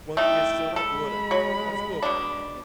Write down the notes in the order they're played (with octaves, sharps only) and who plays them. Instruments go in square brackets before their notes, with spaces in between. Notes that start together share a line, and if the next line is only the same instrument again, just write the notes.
[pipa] A3 D#4 [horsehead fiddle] E4 G5
[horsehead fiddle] G#3 B5 [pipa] A4
[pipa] F#3
B2 D4